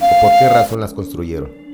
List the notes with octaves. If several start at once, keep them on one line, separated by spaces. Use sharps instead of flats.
F5